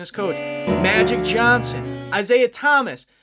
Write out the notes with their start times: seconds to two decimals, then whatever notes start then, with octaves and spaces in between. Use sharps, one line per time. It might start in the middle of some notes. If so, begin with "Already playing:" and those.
0.15 C#3 B3 D4
0.67 E2 D3 F3 F#3 B4
0.95 D2 D3 F3 F4 F#4
1.40 B2
1.82 C#4